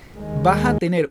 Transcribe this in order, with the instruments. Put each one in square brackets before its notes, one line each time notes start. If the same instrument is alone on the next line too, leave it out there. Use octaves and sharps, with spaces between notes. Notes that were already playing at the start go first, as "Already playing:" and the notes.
[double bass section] D#2 D#3 G#3